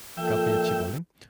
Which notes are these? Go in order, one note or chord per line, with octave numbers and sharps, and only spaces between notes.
A#2 F3 A4 E5 G5